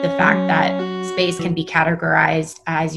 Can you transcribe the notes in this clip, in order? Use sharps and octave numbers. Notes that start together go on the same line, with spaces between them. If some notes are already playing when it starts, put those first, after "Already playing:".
Already playing: C#4
F#3
G#3
F#3
F#4
E3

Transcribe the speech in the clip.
the fact that space can be categorized as